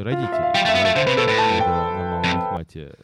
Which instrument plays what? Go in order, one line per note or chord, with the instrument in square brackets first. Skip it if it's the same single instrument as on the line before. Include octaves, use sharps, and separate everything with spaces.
[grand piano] F4
F4
E5
F5
[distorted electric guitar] G3 [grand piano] G5
[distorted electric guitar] A3
[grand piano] E5
[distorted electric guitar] B3
[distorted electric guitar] A3 [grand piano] E5
[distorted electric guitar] D3 [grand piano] C5
[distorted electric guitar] C3 [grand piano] B4
[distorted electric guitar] B2 [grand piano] A4
[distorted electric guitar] A2 [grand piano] B4
[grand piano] A5
G5
[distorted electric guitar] F2